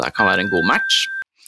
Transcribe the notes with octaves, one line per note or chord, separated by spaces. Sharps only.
G6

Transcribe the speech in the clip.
det kan være en god match.